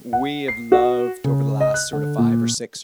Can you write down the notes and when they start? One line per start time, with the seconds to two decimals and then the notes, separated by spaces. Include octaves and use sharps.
0.13 F#5
0.48 C7
0.72 F#4
1.24 C#3
1.60 D#5
1.74 F#6
1.93 D3
2.18 A#2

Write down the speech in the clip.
We have loved over the last sort of five or six